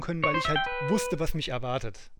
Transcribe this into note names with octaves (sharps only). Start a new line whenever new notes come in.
C#5
C5
E5
G5
B4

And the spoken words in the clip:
können, weil ich halt wusste, was mich erwartet.